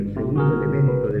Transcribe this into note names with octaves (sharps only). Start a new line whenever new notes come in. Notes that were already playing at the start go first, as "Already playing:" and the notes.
C3
D3 F#4 G#4 A#4
B4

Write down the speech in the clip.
el segundo elemento de